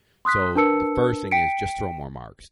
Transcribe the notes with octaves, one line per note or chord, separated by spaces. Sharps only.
C6 D#6 F#6 B6
D4 A#4 B4 A5 E6 C#7
G5 B6 C#7 D7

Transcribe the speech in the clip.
So the first thing is just throw more marks.